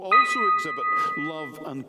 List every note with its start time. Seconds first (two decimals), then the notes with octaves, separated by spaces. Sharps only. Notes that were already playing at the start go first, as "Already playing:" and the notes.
0.11 D#6 B6